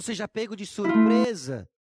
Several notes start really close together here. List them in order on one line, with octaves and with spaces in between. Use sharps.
E4 F4 A3